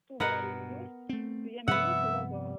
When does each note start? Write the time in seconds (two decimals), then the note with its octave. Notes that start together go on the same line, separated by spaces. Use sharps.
0.20 G2 B2 B3 A#4 F#5
1.09 A3 C4
1.68 G2 C3 F3 B3 E5 F#5